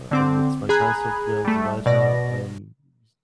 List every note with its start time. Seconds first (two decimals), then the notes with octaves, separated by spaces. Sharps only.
0.11 D3 C4 D6
0.69 G#4 G#5 A#5 B5 F#6 G#6
1.44 G3 A3
1.86 B2 D5 A#6